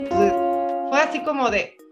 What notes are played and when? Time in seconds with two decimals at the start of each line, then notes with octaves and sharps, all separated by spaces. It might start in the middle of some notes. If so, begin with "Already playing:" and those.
Already playing: C#4
0.11 F4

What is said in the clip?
Entonces fue así como de,